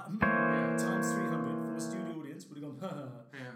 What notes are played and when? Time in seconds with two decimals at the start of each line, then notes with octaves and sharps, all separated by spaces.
0.22 E3 A#3 C5 C#5